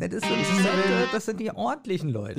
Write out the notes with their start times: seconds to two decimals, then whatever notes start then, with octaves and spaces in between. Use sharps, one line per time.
0.23 G3 D#4
0.31 F#3
0.38 G3
0.58 B3
0.68 F#3 C4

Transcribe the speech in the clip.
Das sind Das ist nette, das sind die ordentlichen Leute.